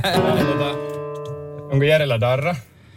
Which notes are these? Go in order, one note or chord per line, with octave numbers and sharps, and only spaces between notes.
D#2 F#3
D3 D#4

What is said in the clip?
täällä on tota, onko Jerellä darra?